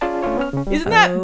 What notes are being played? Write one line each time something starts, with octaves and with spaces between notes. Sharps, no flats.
C#4 F4 G#4 D5 A5
A3 C#4 D4 F4 C#5
B3 C#4 F6
C#3 C#4
G3